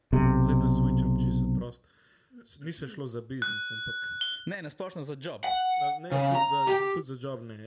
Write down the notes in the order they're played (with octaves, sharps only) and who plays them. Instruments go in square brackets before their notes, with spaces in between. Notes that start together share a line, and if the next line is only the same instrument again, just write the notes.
[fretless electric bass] B1 C3
[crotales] F#6
G7
[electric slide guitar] F#5
C#3
A#5
G4